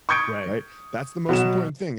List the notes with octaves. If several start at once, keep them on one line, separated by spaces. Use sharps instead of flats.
C#6 D#6 G6 G#6 C#7 D7
B2 F#3 F#5 E7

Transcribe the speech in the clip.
Right. Right. That's the most important thing.